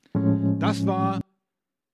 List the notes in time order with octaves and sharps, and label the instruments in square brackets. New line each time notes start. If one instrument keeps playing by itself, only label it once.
[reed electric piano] A2 F3 G#3 C#4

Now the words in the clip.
Das war